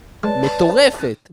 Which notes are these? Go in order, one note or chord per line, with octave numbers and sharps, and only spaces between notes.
G#3 B4 C#5 D5 A5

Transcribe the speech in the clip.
מטורפת,